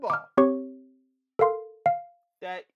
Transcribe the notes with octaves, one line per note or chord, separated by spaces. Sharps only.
D6 F6
C4 G4 C#5 C#6
A4 A#4 F5 C6
F5